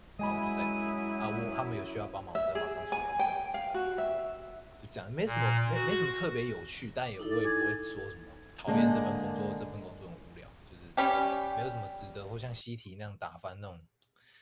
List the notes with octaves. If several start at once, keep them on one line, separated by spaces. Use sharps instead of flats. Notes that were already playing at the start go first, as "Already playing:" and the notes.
F#2 F#3 G#3 E4 D#5 G#5 B5 D#6
E5
G#4
G#5
G5
F5
F#4
E5
A#2
F#4
D6
D#4 E4 A4
D5
G#5
D3 G#3 A#3 D4
G3 C#4 G4